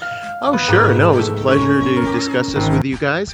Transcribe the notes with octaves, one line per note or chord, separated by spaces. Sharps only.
F5
B3
G#2
A3
C#4
A#4
G#1